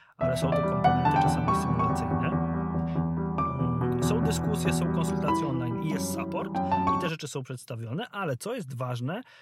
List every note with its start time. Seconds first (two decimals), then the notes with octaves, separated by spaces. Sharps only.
0.21 E2 E5
0.42 E2
0.52 D5
0.63 G3
0.84 E2 F#5
1.05 D3 A5
1.16 G5
1.26 E2
1.47 G3 C#6
1.69 E2
1.79 C#6
1.90 E2
2.11 E2
2.32 E2
2.54 G3
2.75 E2
2.96 E2
3.17 G3
3.38 E2 D6
3.59 E2
3.81 B2
4.02 E2
4.23 E2
4.44 E2
4.65 E2
4.86 G3
5.07 G3
5.28 E3 B5
5.49 E3
5.71 G3
5.91 F#2
6.13 E3
6.34 G3
6.55 F#2 G5
6.72 A5
6.77 F#2
6.87 C#6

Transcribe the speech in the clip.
ale są to komponenty czasami symulacyjne. Mm, są dyskusje, są konsultacje online i jest support i te rzeczy są przedstawione, ale co jest ważne,